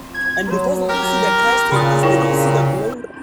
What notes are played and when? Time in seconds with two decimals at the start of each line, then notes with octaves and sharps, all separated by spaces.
0.14 G#6
0.52 F#3
0.89 G4 A#4
1.72 A#2 C#3 B5 C6 D#6
2.03 E4 C#5 G5